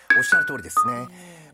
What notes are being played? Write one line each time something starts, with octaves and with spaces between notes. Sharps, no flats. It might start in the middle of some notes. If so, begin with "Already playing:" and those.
G#6
F#6
D#6